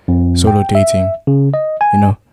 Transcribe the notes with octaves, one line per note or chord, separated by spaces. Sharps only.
F2
G5
E5
C#3
D#5
G#5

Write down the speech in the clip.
solo dating, you know?